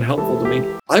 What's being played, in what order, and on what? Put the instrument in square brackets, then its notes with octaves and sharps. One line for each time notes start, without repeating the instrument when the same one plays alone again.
[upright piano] C3 E3 G#3 [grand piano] A4
[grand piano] G4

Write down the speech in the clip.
helpful to me. I